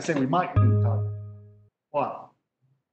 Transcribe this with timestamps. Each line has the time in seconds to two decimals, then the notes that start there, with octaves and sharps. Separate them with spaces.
0.56 G#2